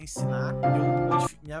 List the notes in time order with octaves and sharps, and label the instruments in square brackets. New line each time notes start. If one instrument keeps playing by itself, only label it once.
[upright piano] C3 G3 C4
C3 F3 D4 F4 F5
C3 A5 D6